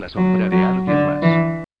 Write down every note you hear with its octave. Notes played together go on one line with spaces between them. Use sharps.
F#3
F#3
D3
E3